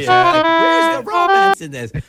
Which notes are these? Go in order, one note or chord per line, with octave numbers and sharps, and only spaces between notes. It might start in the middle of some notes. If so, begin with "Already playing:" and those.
F#4
F4
D#4
E4
F4
G4